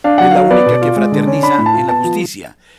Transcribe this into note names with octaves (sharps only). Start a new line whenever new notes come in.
D4 F5
F#3 F#5
F#3 F5
B3 D5
B2
F4
G#3
D3
C#4
D4 B5
A2
A5
F4
B3 A5
F3